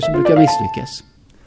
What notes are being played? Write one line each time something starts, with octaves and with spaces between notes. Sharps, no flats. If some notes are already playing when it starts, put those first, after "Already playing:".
E5
F4
D5
F5
A5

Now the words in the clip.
så brukar jag misslyckas.